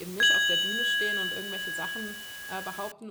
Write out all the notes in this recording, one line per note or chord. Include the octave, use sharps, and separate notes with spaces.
G#6 F#7